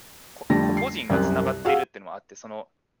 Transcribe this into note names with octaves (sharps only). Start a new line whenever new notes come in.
F2 D3 G3 A3 A4 A#6
C7
C2 F#2 C3 F#6
F#4 G#4 F5 E6